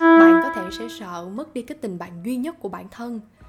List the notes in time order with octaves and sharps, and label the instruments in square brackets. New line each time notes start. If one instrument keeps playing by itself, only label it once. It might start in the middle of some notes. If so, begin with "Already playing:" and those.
Already playing: [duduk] E4